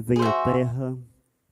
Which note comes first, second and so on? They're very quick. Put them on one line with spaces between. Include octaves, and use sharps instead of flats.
G#4 C5 E5 F#4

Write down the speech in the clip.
vem à terra